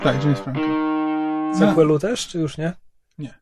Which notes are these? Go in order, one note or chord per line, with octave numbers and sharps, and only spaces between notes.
G2
D#3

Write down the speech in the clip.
tak, James Franco. W sequelu też, czy już nie?